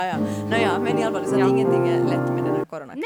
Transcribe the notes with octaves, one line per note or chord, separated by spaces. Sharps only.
G#2 D#3 G#3 D4
D#3 G3 A#3 D4 G4
D#3 A#3 D4 G4
C3 G3 C4 G4
C3 F3 A#3 F4
C3 D#3 A#3 D4 F4
D#3 A#3 D4 G4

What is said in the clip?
Ja, ja. Nåja, men i alla fall så att Ja. ingenting är lätt med den här coronakrisen.